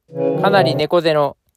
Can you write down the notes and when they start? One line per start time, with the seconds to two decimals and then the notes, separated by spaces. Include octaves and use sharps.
0.11 C#3 E3
0.30 D#3 F#3
0.48 C3 D#3
0.60 F#3